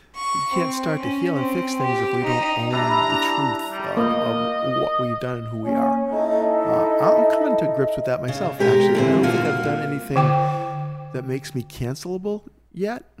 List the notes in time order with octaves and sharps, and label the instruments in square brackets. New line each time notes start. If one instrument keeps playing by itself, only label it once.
[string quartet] C#6
C4
C#4
C4
G4
D#4
[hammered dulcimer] G3 D4 E4 [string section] A#5
[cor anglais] G3
[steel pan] A#3 [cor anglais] D#5
[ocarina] A#3 [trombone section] C#4
[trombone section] D#4 E4 A4 [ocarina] D#5
[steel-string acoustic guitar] C#3
B2 G#3 G4 G#4 A#4
D3 E3 C4
D#2 A#2 A#3 F4 F#4
A#3
[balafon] D3 G5 D6